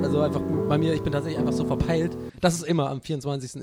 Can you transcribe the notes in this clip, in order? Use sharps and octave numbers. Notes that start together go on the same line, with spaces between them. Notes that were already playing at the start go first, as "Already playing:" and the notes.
Already playing: F#2 E3 G3
A2 G3
E2 B2 A3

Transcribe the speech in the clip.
Also einfach bei mir, ich bin tatsächlich einfach so verpeilt, dass es immer am 24.